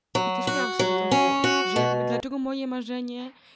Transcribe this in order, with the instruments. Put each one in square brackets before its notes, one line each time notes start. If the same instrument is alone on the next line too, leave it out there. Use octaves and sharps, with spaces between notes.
[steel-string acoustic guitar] F#3
F#4
F#3
C#4
F#4
B2